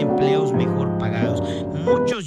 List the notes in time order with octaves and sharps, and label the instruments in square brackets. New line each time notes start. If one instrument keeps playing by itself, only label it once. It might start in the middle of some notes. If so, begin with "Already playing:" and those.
Already playing: [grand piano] C#3 F#3 A3 D4
[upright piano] F#4
G4
[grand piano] G#2 F3 G#3
F#2 C#3 F#3 A#3 D4
[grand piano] C3 E3 G#3 B3 [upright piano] B4